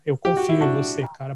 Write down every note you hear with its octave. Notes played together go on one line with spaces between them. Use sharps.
G4
F#4
E4
D4 F#4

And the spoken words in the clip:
Eu confio em você, cara.